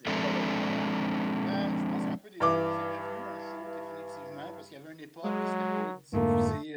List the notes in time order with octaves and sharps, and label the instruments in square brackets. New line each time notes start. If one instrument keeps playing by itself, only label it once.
[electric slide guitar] F3 G#3 C4 D4 A4 E5
[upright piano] G2 E3 D6
[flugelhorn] F#3 [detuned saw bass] G#3
[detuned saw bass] F2 [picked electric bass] G#2 D3 [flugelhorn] A3 [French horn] A#3